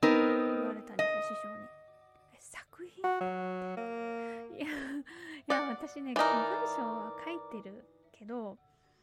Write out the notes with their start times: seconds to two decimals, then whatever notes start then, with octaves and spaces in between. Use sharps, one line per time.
0.03 B3 C4 D#4 A#4
0.99 D#5
3.04 F#4
3.21 F#3
3.77 A#3
5.50 D5 F#5
6.16 E3 D#4 A#4 D5